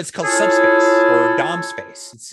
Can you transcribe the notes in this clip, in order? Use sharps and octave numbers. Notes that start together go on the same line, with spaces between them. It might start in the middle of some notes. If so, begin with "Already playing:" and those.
C#4 E4 F4 G#4 A4 C#5